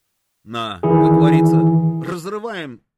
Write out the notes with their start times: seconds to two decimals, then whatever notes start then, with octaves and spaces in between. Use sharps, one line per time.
0.83 D#3 E3 E4 G#4